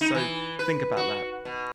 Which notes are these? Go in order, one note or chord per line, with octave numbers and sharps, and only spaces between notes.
D#4
E3
B4
F#4
B2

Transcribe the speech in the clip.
So think about that.